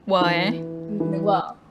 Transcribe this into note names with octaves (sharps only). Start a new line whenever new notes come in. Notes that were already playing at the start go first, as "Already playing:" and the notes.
E3
E3